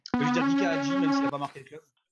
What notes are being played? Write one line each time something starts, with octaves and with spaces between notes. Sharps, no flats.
B3
C#4
C#4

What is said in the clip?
je veux dire Gika Hadji, même s'il n'a pas marqué le club.